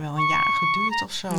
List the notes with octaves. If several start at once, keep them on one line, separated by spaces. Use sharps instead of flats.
C#6
A#5